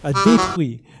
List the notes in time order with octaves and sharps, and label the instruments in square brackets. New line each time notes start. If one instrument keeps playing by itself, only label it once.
[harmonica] G3
E3
F#3